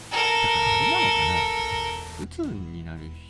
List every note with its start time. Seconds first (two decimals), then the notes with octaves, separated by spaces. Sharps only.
0.12 A4 A#4